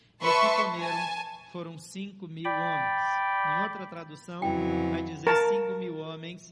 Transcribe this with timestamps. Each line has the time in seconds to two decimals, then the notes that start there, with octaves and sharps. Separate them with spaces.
0.23 B4 E5 A5 C6 C#6
0.79 G#5 A5
2.45 D5 G5 B5
4.42 F2 C#3 E3 F#3 C4 F#4 G5
5.27 A#4 A5